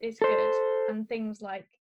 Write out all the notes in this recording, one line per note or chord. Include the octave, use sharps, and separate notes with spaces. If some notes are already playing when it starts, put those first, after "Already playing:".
A4 C5